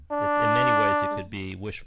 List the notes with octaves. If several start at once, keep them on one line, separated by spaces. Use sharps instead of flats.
D4